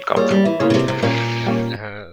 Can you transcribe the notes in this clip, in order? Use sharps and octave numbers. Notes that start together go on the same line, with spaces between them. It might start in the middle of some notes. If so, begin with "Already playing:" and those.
Already playing: C#5
G3 A#3 F4 G#4 C#5
G3
E3
C#3 A#3 F4 G#4 C#5
C#3
C3
C3
A#2 G3 A#3 C#4
G3 A#3 C#4